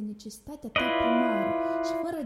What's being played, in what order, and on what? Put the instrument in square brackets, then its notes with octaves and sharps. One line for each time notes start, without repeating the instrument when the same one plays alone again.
[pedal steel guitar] E4 F4 B4 D5 D#5